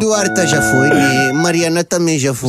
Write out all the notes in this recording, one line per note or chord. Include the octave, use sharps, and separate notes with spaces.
A2 F#5